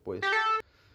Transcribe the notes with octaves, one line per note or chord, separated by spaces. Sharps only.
G4
A4